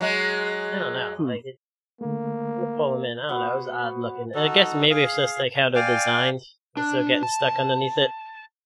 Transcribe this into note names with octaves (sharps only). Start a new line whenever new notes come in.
F#3 G#3
D3 A3 A#3
B3 F#4 C5
D#4 F#4 A4
G#4 F5
D5 F5 G5 G#5
D4
A5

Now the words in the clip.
I don't know, Hmm. like, it, pull him in, I don't know, it was odd looking. I guess maybe it's just like how they're designed, instead of getting stuck underneath it.